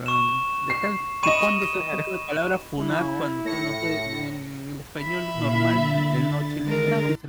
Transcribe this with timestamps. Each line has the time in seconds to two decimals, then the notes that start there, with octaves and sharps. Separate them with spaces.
0.06 C#6 E7
0.70 C7
1.23 D#5 B5 C#6 D#7 E7
2.80 E4
3.45 A2 A#6 C#7
4.99 E5 B5
5.33 A#2 E4 F5
5.72 D3 A6
6.64 G#3 A#4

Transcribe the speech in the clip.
¿no? ¿De, acá, de cuándo se Claro. puso la palabra funar? Funao. Cuando todo, no sé, en el español normal, el no chileno, Claro. existe